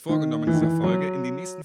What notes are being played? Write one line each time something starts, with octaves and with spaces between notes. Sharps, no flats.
D#3
E3
D#3
E3
F#3